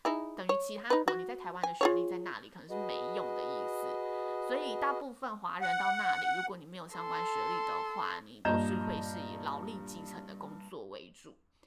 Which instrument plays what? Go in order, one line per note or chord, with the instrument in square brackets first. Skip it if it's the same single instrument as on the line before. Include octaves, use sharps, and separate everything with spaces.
[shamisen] D#4 E4 G#4
C#5
D#4 B4
F#4
G#5
F4 G#4 C#5
[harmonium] F#4 G#4 B4 D#5
[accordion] F#5
[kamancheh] A4 C6
[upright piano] G2 A#2 D#5 A#5 G6 E7